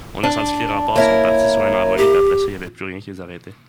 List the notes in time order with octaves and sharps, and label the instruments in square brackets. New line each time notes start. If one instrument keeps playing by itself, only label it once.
[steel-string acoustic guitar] D4
[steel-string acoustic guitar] A#3 E4 A#4 [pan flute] C#5
[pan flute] G4